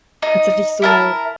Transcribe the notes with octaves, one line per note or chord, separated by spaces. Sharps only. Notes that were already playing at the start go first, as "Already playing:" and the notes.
D#4 D#5
E4 A#4 A5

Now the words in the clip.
tatsächlich so,